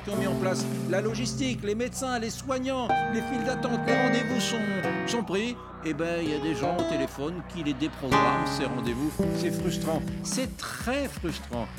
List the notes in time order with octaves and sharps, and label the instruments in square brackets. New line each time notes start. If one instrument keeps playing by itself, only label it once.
[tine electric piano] C3 A3
[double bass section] D#3 G#3 A#3 [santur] G5 [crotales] G6
[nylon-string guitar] C4 D5 [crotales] G6 A#6 C#7
[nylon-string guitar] G3
C#3 E3 F#3
[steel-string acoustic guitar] G#4
F3
E4
[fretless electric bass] C#3 [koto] G#3 D4 G4
[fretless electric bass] E3 G3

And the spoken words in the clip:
qui ont mis en place la logistique, les médecins, les soignants, les files d'attente, les rendez-vous sont, sont pris. Eh bien, il y a des gens au téléphone qui les déprogramment, ces rendez-vous. C'est frustrant. C'est très frustrant.